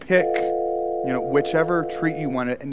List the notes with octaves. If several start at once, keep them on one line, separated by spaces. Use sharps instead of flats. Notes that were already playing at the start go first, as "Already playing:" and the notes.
F4 A4 B4 D#5 F5 F#5